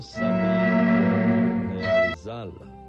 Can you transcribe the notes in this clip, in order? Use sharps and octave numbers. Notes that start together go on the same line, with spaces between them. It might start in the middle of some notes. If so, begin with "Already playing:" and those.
A2 F#3 A#3 E5
E5